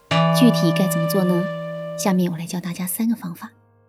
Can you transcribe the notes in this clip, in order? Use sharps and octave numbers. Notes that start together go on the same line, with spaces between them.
E3 D5